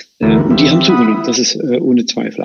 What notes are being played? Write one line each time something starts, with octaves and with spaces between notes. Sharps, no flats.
D2 E3 A3 E4 F#4 A#4
E3 F3 C4 G4 E5
F#5 B5 D#6
E4